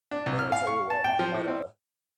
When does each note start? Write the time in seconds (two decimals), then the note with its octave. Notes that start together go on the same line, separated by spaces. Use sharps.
0.11 D4
0.26 C2
0.39 F6
0.52 F5
0.67 C#6
0.90 A5
1.04 G5
1.19 F3
1.34 A2
1.48 C4